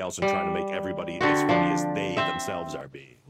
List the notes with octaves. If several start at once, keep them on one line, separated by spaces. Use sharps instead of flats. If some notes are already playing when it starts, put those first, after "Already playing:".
G3
D3 C4 F#4
F3 D4
C4 E5